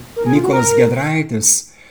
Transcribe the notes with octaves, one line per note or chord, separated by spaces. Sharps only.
A#4
G#4
F4
F#4
A#4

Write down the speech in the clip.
Mykolas Gedraitis,